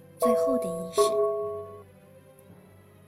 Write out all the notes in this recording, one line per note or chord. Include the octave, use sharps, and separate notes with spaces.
B4 E5 C#6
G#4 E5 C#6